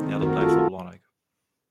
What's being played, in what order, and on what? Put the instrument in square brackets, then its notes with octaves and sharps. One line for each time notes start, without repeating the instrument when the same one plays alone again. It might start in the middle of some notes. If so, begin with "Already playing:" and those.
Already playing: [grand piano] D#3 A3 C4 D#4
[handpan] F#4 A#4
F4 A4